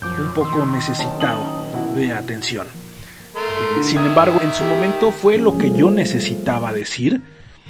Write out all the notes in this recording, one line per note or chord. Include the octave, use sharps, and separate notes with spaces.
F#2 F3 D6 G6
D#3 C6 E6
F#1 C#4 A5
C#4 D#4 A5 D#6 F#7
B2 E3 E4 F#4 F#5
A3 A#4 C6
D3
D#3 E5 D#6 G#6
G4
F3 G#3 C#4 G#4
F3 G3 A3 A#3